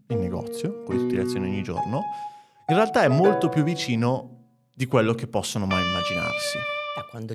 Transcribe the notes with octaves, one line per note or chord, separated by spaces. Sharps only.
A#3
B2
G#5
F#5
G#4 E5
E4 B4 C#5 F#5
D5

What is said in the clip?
in negozio, con cui ti relazioni ogni giorno. In realtà è molto più vicino di quello che possono mai immaginarsi. Eh, quando